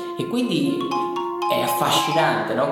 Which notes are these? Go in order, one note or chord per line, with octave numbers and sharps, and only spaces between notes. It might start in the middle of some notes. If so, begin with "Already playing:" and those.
Already playing: F4
F4
G4
F4
C#6
F4 G#5 C6
A#5 C#6
G#5 C6
G#5 C6
E4 G#5 C6
G5
G#5
F4 G5 A#5
E4